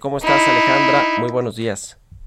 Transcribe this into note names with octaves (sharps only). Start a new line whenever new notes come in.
D#4 E4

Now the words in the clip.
¿Cómo estás, Alejandra? Muy buenos días.